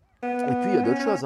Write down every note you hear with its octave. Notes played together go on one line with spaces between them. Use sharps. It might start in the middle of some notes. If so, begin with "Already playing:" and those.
B3
C#4
C#4